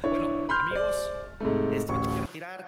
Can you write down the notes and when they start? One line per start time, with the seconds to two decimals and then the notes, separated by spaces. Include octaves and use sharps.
0.04 D4 E4 C#5
0.49 B5 C6 F6 G6
0.71 C5 D5
1.40 G#2 C3 A3
1.88 D1 A1 C#6